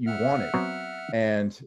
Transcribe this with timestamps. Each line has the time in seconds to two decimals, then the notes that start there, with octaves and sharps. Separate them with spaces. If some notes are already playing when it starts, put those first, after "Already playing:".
0.06 E5 F#5 F6
0.54 F#3 B3 C4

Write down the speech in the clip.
you wanted. And